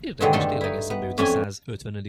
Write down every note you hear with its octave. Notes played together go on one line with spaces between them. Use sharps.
G2 A#2 D3 D#3 F#3 G#3
G2 A3 F4 A4 C6
D#4 E4
B3
F2 E3 C#4 D4 E4 G#5